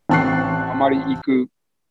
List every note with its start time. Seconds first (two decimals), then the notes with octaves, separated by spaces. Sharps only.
0.10 A1 C4 A5 C#6 F#6 C7